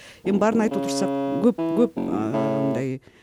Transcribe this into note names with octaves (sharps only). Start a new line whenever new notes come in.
E1
B1
C#3
E3
F#1
A2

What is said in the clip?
эми баарын айтып отурсак көп көп э, мындай